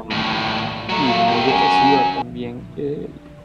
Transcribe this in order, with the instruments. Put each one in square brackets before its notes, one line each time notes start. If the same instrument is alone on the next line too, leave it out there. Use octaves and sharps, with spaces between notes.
[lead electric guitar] D#2 A2
[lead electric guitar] F#3 A3 [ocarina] A#5
[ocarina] F5
[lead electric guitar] B3 G4 [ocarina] A#4
[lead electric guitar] F#3 C#4 [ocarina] G#5